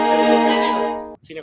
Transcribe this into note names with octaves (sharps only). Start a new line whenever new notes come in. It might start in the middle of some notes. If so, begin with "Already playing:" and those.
Already playing: A#3 D#4 G#4
A#5
B5